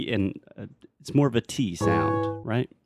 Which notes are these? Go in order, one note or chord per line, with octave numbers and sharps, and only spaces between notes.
G#2 E4 B4 C#5 G#5